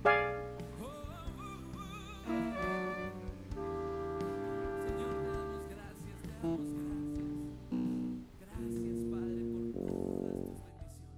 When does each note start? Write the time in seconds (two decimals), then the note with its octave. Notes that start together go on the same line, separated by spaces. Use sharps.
0.05 G#4 D5 F5 G#5
2.25 A#3 E4
2.55 F#3 D5
2.96 F#3
3.56 C#3 D4 E4 G4
6.43 E3
6.58 D3
7.71 B1
8.57 A#2
9.74 F#1